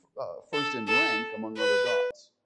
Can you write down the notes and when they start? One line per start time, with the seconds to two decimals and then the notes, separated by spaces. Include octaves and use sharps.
0.53 A4
0.88 A4
1.57 B4